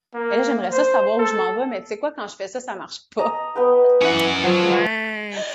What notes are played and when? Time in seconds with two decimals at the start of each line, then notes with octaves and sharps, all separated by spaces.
0.15 A#3
0.72 C5
1.18 A4
3.19 D#5 A#5
3.55 B3 B4 G5
4.01 E3 C#4 F#5
4.43 F3 F#3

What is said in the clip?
Mais là, j'aimerais ça savoir où je m'en vais, mais tu sais quoi, quand je fais ça, ça marche pas. Ouais.